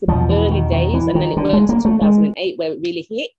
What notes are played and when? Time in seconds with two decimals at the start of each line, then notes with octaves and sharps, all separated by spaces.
0.08 E2 B2 F3
0.29 E3
0.51 D#3
0.72 D#3
0.94 E3
1.15 D#3
1.37 D3
1.53 G#3
1.69 A#3
1.85 A3
2.01 G#3